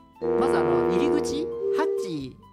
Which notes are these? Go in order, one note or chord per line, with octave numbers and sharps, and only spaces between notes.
E2 F4 A#4
G4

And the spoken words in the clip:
まずあの入り口ハッチ